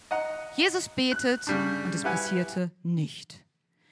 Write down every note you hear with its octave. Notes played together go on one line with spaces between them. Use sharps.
D#5 F#5 A#5
F#6
C#3 G3 D4
E4 G4 B4 F#5 G#5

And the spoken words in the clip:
Jesus betet und es passierte nicht.